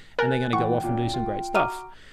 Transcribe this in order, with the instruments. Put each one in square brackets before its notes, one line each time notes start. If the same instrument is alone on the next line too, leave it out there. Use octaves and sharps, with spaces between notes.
[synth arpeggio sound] A#4 [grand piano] G#5 F#6 A6
[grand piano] E3 A3 [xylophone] F#5 [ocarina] G5 [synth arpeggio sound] C#6
[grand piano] A#2 C#4
F4
[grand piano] F#4 D6 [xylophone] A#5 F6 D#7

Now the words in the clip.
and they're going to go off and do some great stuff.